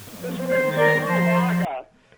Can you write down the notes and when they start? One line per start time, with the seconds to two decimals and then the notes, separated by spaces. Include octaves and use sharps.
0.17 F3
0.47 C5
0.62 D#3
0.76 A#4 D5
1.06 F3 C5